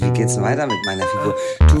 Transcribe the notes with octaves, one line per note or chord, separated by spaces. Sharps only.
B2
B5
A6
C5
D#2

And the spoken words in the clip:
wie geht's denn weiter mit meiner Figur? Du